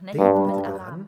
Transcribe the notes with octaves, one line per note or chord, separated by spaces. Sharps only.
G2